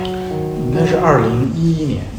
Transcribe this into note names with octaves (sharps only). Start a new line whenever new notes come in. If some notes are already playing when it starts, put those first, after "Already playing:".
Already playing: F#3
D#3
F#3